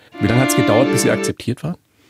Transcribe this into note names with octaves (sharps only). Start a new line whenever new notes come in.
D4 E4 F4
G3 A4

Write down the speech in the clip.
Wie lange hat es gedauert, bis Sie akzeptiert waren?